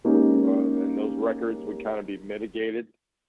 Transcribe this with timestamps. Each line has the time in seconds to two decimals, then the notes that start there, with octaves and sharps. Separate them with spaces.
0.04 G#3 A#3 C#4 D#4 G4 A#4